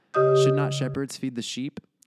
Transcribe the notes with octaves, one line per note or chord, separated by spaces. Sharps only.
C#3 G4 D#5 D#6 G6